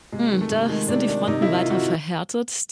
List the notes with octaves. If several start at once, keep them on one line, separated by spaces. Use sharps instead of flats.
C3 G#3
D#3
A3
C3
D#3 G#3
C3 D4
D#3 D4
C3 D#4
D#3 E4
F4
C3 F#4